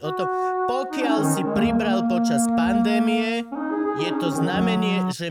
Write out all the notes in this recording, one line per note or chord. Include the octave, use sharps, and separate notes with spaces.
F#4
D#4
C#4
D#3
G#3
A#3
A#3
A#3
C#4
D#4
G#4
G#4
D#4
C#4
C#4
D#3
F#3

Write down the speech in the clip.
o tom, pokiaľ si pribral počas pandémie, je to znamenie, že